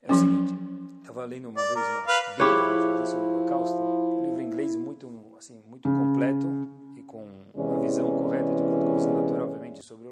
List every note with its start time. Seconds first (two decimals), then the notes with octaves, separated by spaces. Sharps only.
0.09 F3 F#3 C#4
1.56 D5
1.76 A#4
2.08 B4 F5
2.40 F3 E4 G4 G#4 C#5 B5 F#6
5.85 C#3
7.56 E2 C3 E3 G#3 C#4 D5